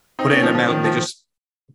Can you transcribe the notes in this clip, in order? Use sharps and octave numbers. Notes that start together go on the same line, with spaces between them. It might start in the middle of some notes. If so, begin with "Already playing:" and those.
C4 D#4
A#3 C#4
F3
F3
D#3
F3